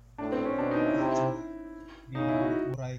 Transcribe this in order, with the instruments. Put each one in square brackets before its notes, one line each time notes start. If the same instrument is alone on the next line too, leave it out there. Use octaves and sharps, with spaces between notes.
[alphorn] A2 [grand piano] D4
[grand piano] C4
C#4
[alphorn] B2 [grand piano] D4
[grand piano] D#4
E4
[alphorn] C3 [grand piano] E4
[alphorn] C#3 [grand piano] D#4
[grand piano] E4
F#4